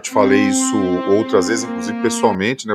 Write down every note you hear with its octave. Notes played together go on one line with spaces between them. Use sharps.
C4
A#3